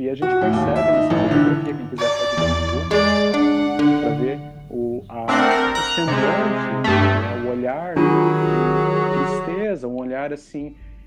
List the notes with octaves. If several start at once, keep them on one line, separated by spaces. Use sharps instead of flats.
F#4
A2
D#2
E5
D#4
A1
D3
D5
E2
G#3 D5
D4 F#5
D3
A3 C4 D4 A#4 F#5
A#4
A#5 F#6
C3 G#3
G2 A3
D#3 F#3 D4 F4 G#4